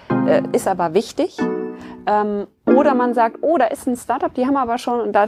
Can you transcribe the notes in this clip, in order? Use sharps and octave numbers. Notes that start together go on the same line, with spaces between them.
C3 D#3 G#3 C4 F4
F#3 B3 D#4 F#4 A4
A#3 D4 F4 G#4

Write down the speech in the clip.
äh, ist aber wichtig. Ähm, oder man sagt, oh, da ist ein Startup, die haben aber schon, und da